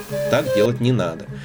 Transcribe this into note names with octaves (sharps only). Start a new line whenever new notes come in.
D5
C5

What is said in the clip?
Так делать не надо.